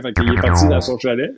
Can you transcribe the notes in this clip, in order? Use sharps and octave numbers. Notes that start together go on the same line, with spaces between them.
F2
F2
F#2
F2